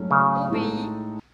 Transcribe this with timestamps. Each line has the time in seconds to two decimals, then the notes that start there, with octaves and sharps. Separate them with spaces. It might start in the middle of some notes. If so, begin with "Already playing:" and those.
Already playing: G#2 F#3 A3 C#4
0.11 C#3
0.49 A2 G#3 D#4 A4